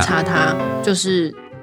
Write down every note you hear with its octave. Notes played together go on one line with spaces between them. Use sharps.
F#3 G4
C3 C#5
A3 C5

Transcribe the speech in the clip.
察他？就是